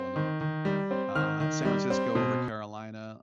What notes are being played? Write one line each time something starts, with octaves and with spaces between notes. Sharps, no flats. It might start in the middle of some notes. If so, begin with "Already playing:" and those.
Already playing: C4
D#3
D#3
G3
C4
D#3 F6
D#3
G3
C4
B2